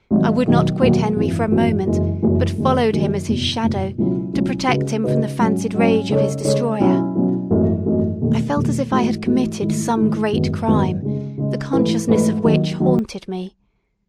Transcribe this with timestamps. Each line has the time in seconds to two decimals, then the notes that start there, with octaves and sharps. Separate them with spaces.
0.11 G#1 G#2 D#3 F#3
0.46 E1 D#2 D#3 F#3
0.81 E1 D#2 D#3 F#3
1.16 G#1 F#2 E3
1.51 G#1 F#2 E3
1.87 F#1 F#2 E3 G#3 D#4
2.22 F#1 F#2 E3 G#3 D#4
2.57 F#1 F#2 D#3 G#3
2.92 F#1 F#2 D#3 G#3
3.28 F#1 E2 B2
3.63 F#1 E2 B2
3.98 C#2 B2 F#3 C#4 E4
4.33 C#2 B2 F#3 C#4 E4
4.68 C#3 G#3 D#4 F#4 B4
5.04 C#3 G#3 D#4 F#4 B4
5.39 G#2 F#3 C#4
5.74 G#2 F#3 C#4
6.09 C#3 G#3 D#4 A4 C#5
6.45 C#3 G#3 D#4 A4 C#5
6.80 B2 F#3 C#4 E4
7.15 B2 F#3 C#4 E4
7.50 G#1 F#2 E3 A3 D#4
7.85 G#1 F#2 E3 A3 D#4
8.21 E1 D#2 D#3 A3
8.56 E1 D#2 D#3 A3
8.91 G#2 E3 A3 D#4 F#4
9.26 G#2 E3 A3 D#4 F#4
9.62 G#2 D#3 A3 E4
9.97 G#2 D#3 A3 E4
10.33 G#1 F#2 D#3 G#3 B3
10.67 G#1 F#2 D#3 G#3 B3
11.02 C#3 G#3 D#4
11.38 C#3 G#3 D#4
11.73 G#2 E3 A3 E4 B4
12.08 G#2 E3 A3 E4 B4
12.43 D#2 D#3 F#3
12.80 D#3 F#3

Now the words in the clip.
I would not quit Henry for a moment, but followed him as his shadow, to protect him from the fancied rage of his destroyer. I felt as if I had committed some great crime, the consciousness of which haunted me.